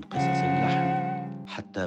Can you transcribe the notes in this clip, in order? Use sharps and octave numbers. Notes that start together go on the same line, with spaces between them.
C#3 F3 F#5